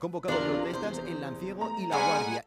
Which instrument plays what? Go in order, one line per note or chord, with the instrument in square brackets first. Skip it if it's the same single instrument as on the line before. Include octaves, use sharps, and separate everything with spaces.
[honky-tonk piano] E2 C3 F#7 [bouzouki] D4 F4 A#4
[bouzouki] C5
[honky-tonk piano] A3 A#5
[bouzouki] G3 G#3 B3 [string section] F#5 G#5